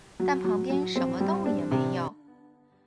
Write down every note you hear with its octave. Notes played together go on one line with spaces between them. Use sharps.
F#3
F#3
F#3
C4
G3
D4
C3